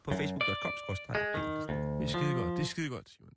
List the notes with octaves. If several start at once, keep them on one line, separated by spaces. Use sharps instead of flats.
F#2
D5
G#3
D#3
D2
F3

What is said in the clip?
på facebook.com-bæltested. Det er skide godt. Det er skide godt, Simon.